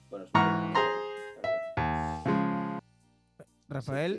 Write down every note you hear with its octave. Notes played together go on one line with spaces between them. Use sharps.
G#2 E3 F#5 A#5 C#6 F6
G#4 C5 A#5 C6
E5
D#2
C#3 F3 G#3